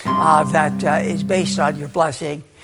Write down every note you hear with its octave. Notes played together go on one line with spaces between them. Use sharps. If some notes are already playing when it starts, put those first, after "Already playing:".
G2 C3 C6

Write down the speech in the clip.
uh, that uh, is based on your blessing,